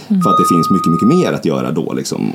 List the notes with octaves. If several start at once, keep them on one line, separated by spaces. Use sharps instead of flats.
D#6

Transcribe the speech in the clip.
För att det finns mycket, mycket mer att göra då liksom.